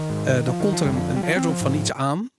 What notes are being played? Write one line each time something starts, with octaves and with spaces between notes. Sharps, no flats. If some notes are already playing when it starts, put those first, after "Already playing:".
Already playing: D#3
G#2
F3
D#3
F3
F2 D3 G3
F3
G3
F3
C4
F3
G#2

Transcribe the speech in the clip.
eh, dan komt er een, een airdrop van iets aan.